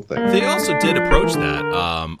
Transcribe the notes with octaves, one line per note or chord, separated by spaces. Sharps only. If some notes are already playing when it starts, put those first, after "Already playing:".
A#3
G3
D4
A3
D4
G3
F3 D4
A#4
E3
D3 G4
A#4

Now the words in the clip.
thing. They also did approach that um,